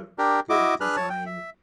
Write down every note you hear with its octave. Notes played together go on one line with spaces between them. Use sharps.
D4 G4 A#4
E4 F#4 D#5 D6
D4 G#4 B4 F6 F#6
C#5 A5
G5
E5